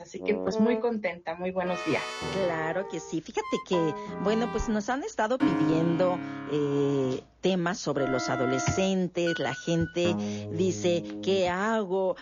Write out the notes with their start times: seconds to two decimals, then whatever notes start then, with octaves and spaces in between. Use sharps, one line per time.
0.20 F#2
0.52 A3
1.66 B3 F#4 A4 D#5
2.21 E2 B2 D3 G4 A#4
3.42 C6
3.73 G#3 G5 B5
4.07 F2 G#3 G4
4.57 C#3 G#3 A#5
5.40 G#2 C#3
7.98 D#4 E4 E5 F5
9.27 F#6
10.05 G#2